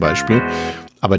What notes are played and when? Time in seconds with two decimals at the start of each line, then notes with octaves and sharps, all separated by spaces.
0.02 C#2 F4
0.29 E2 G#3 B3 D#4 F#4 C5